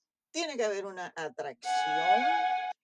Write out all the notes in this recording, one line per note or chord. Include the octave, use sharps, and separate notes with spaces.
F#5 G#5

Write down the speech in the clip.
tiene que haber una atracción,